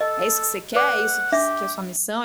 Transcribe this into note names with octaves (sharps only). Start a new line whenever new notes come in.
A4 D#5
B4 D5 F#5 D6
D4 G4 E5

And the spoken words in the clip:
É isso que você quer? É isso que, que é sua missão?